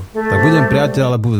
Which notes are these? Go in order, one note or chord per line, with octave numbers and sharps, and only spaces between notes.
A3
B2 G4 C5
G3
G#3 D5